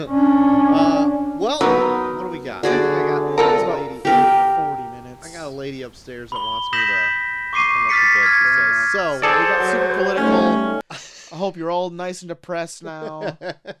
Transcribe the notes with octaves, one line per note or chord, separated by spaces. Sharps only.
C#4 D4
F#3 B3 D#4 A#4 B4
D3 F#4 G#4 D5
F4 A4 A#4
G4 A#4
B5 G7
D#6 G6 A#6 B6 E7 F#7
C#6 D6 C7 D#7
D#6 F6 A6 B6 C#7
F6 G#6
G#4 A4 C5 D5
F#3
G3 A3 C#4 D#4